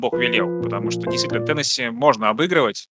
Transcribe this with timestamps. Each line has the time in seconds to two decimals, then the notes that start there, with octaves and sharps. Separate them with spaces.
0.12 F3 B4
0.36 F3
0.60 A#2
0.83 F3
1.07 A#2 C5
1.30 A#2 D5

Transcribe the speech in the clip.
Бог велел, потому что действительно Теннесси можно обыгрывать.